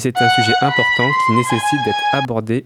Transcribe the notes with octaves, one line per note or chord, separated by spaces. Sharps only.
F#5
B5
C6
G#5
G#5